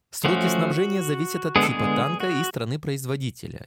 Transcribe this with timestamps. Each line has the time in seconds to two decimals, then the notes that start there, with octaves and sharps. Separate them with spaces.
0.25 F3 A3 C#4 F#4
1.56 D3 G#3 B3 G#4
1.63 A4
1.69 G#4
2.20 F#4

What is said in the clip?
Сроки снабжения зависят от типа танка и страны-производителя.